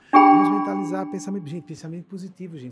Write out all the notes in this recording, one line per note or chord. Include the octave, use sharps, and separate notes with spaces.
D4 G4 G#4 G5 B5